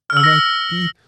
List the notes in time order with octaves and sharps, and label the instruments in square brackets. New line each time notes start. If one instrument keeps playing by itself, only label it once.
[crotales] F6
E6
A#6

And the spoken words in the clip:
ometi